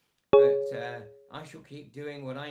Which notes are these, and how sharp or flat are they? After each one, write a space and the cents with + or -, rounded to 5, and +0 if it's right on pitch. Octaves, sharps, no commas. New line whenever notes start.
G#4 +0 C#5 +0